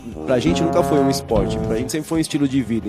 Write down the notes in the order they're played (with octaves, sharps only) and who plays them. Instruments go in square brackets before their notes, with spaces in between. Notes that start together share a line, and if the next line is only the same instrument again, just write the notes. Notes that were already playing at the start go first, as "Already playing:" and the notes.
[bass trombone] D#2
[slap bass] F2 C4 [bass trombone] C#3
[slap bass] E1 A#1 [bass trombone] A2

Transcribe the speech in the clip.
Pra gente nunca foi um esporte, pra gente sempre foi um estilo de vida.